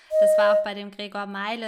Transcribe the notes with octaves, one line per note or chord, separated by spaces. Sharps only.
D#5